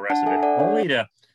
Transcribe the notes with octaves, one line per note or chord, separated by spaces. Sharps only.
D4 F#5 A5
A4 E5 G#5
A4 D5 F#5
D4 C#5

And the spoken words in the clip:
rest of it, only to